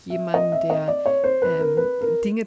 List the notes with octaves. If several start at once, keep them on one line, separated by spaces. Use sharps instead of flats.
E5
D#5
E5
D#5
D5
C#5
C5
B4
A#4
B4
A#4